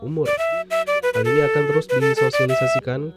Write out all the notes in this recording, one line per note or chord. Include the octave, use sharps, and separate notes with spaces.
D5
E5
E5
D5
B4
B4
A4
B4
A4
A4
D5
E5